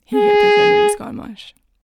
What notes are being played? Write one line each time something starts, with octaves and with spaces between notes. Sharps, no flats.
G#4